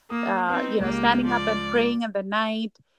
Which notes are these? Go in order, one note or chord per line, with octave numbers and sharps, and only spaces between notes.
A#3 D#6
B3 C4 D#4
C#2 A#3 G4
F3 D5